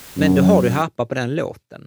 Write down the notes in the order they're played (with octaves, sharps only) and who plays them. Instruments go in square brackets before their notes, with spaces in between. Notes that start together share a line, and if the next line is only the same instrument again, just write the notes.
[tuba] F#2